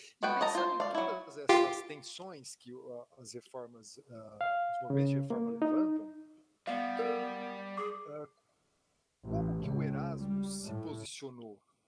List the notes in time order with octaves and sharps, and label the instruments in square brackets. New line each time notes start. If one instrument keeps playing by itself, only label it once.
[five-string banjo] B3 F#4 B4 G5
D#5 A5 A#5
F4 C5
D5 F5
F#3 E4
[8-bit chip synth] F4 G4
[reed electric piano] F5
C#3
A#3
D#4
[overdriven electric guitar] G3 [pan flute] B3 [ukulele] D5 F5
[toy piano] A#4
[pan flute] G#4 [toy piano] D6
[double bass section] A1
C#2
G3
A2